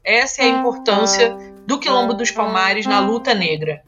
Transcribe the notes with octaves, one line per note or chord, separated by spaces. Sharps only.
C4
G3
G3
A3
C4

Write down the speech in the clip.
Essa é a importância do Quilombo dos Palmares na luta negra,